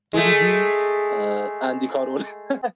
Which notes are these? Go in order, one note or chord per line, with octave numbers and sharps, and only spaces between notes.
G#3 A3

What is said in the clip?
تو دیدی؟ اندی کارول.